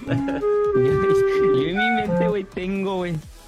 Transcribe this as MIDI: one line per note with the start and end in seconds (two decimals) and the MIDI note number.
0.03 0.36 61
0.41 0.72 68
0.73 1.66 67
1.76 1.98 78
2.06 2.29 53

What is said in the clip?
yo, en mi mente, güey, tengo, güey,